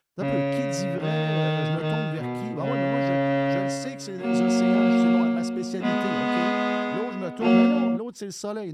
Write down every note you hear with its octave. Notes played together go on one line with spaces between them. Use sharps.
C#3
D#3
D#3
B2
C#3
F#3 A#3
G#3 B3
F#3 A#3